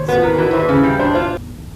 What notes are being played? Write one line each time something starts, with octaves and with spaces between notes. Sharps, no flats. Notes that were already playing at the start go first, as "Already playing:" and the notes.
Already playing: C5 C#5
B3 B4
B3 A#4
E3 B4
E3 C5
C#3
G3
D4 C5
F4 C5